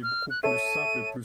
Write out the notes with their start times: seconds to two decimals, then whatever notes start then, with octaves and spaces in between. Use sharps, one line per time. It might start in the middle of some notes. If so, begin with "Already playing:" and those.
0.03 F6
0.30 F#6
0.43 A4 C#5 E5 D#7